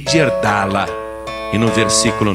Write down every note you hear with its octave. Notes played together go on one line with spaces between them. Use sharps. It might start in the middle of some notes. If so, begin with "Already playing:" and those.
F#3 E5
A2
A2
A3
A2
A2